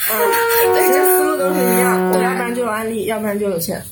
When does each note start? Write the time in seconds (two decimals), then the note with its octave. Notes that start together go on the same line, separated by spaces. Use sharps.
0.19 A#4
0.63 F#4
1.42 F#3